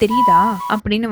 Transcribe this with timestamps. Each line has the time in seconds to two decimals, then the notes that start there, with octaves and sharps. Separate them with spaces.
0.09 B5
0.59 C#6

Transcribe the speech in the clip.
தெரியுதா? அப்படின்னு